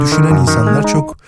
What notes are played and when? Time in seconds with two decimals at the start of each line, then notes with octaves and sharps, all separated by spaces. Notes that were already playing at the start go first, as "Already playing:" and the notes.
Already playing: D3
0.12 D#3
0.31 F#2
0.47 D#3
0.67 G#3
0.84 D#4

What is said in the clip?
düşünen insanlar, çok